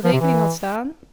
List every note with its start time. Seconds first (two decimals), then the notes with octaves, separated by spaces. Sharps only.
0.04 F3
0.13 C3
0.21 E3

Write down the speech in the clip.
rekening had staan.